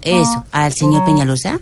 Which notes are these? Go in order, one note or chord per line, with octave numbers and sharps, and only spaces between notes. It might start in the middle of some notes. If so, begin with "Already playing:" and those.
A#3
F3
F#3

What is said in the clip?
Eso, al señor Peñalosa.